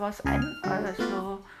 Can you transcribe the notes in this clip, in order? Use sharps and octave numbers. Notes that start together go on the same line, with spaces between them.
C#2 C#3 G#4 F5 G#5
F6
D3 G3 F#4
A4
A3 B3 F4 F#4 B4 D5